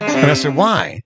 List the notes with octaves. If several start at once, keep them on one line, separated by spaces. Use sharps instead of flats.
G#3
D4
C3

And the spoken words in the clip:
And I said, why?